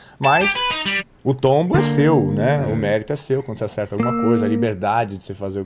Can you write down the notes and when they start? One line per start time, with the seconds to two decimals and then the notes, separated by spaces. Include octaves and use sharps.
0.24 A5
0.41 G4
0.55 B4
0.71 D#4
0.86 G3
1.74 D3 A#3
4.00 A#3 E6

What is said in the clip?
mas o tombo é seu, né? O mérito é seu quando você acerta alguma coisa, a liberdade de você fazer o